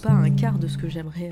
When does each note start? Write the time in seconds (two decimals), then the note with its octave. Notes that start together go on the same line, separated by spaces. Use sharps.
0.08 C#3 G3